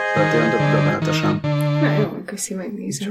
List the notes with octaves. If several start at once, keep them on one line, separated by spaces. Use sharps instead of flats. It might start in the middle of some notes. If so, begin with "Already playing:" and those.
Already playing: G#4 C5 D#5 G#5
D#3
D3
D#3
D3